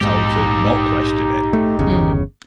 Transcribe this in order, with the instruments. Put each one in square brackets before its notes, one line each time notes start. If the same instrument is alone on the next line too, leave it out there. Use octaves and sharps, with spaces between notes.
[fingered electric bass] A#1 G#2 G#3 [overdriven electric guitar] D#4 G4
[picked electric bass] A3
G1 E2 C#3